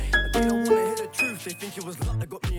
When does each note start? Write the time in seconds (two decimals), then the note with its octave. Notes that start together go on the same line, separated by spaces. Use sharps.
0.13 G#6
0.34 A#3
0.70 A4
1.19 D#7